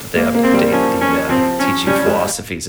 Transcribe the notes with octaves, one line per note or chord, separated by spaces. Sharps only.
G#3 A#3
A#3
C4
G3
F3 C#4
C#4
F3 C4
C#4
G3 C#4
G#3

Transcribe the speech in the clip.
that they update the uh, teaching philosophies